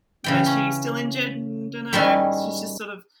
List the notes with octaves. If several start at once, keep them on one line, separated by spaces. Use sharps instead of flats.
C#3 E3 G5
C#4
G#2 D#3 G3 C#4 E4 C6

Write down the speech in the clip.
You know, she's still injured and don't know. She's just sort of